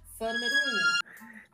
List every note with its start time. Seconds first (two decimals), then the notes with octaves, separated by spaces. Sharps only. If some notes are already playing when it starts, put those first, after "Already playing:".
0.23 G#6
0.62 F6